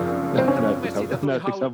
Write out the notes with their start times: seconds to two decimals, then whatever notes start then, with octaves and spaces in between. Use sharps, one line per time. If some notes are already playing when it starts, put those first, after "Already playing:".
Already playing: G#1 F#2 C#3 F3
0.38 C4
0.48 C#4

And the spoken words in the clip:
Mutta mun mielestä siitä tuli hau...